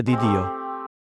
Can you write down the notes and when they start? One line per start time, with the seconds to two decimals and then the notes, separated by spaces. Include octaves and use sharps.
0.08 G#3
0.13 C4
0.18 G4
0.23 A3
0.28 C4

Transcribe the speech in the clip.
di Dio.